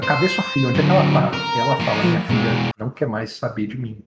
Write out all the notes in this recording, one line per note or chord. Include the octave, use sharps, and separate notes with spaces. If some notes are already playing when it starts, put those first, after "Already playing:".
C5
D3 F#3
A#4
F3 A#3
B2 G#3